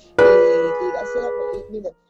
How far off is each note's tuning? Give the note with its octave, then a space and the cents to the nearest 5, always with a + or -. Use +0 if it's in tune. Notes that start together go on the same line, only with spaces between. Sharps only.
G#4 +0 B4 -15 D5 -20